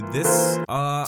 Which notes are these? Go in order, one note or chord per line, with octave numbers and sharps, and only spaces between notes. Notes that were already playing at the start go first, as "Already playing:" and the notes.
Already playing: E3 A#3 F4
E3 A#3 F4 C5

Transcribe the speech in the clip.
this uh,